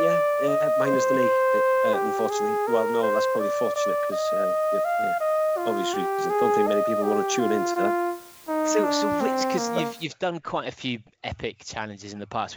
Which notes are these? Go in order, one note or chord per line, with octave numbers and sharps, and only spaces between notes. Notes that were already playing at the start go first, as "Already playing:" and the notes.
Already playing: D5
D#5
C5
G4
G#4
A#4
C5
D5
D5
D#5
F5
D#5
F4
G4
G#4
D#5
G4
F4
F4
D#4
D4
C4
A#3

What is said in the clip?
Yeah, yeah minus the naked bit, uh, unfortunately. Well, no, that's probably fortunate because, uh, yeah, obvious reasons. Don't think many people want to tune into that. So, so which because you've you've done quite a few epic challenges in the past.